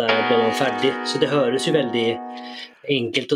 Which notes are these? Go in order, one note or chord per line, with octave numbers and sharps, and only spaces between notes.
B3 D#4 F#4 G#4 A#4